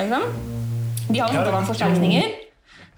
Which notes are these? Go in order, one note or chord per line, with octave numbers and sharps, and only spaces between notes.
A#2
A2
F3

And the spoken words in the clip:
liksom. De har jo noen forsterkninger.